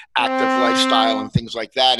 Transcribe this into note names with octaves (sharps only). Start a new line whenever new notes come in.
C4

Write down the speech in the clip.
active lifestyle and things like that.